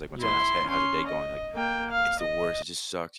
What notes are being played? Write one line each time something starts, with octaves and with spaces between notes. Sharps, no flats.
E4 C6
C#4 C6
D#5
A#3 G5
F5
D#5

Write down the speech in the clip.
Like when someone Yes. asks, "Hey, how's your day going?" Like, it's the worst. It just sucks.